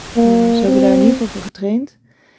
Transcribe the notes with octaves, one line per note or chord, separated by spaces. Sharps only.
A#3
C4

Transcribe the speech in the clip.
uh, ze hebben daar in ieder geval voor getraind.